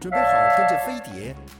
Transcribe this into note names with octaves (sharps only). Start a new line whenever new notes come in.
C#5 D5 E5 F5 A5